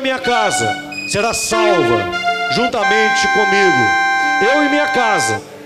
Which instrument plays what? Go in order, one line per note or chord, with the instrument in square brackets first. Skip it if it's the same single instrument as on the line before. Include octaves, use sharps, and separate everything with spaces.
[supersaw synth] F#5
D#7
F4
F5
[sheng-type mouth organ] G5 C6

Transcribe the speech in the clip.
minha casa será salva juntamente comigo eu e minha casa